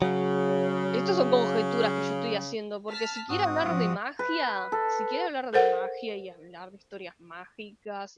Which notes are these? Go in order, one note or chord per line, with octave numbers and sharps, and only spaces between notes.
C#3 F#3
A5 F6 B6
G#2 C4 F#4 D#6
F3
B4
A4
A4 A#4 C5 F#5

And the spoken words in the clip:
tipo. Estas son conjeturas que yo estoy haciendo, porque si quiere hablar de magia, si quiere hablar de magia y hablar de historias mágicas